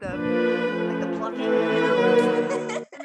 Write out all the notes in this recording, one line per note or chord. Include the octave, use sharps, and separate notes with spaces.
F3 A#3 D4 B4
F3 A3 C#4
E3 A3 C4 B4
D#3 F#3 A#3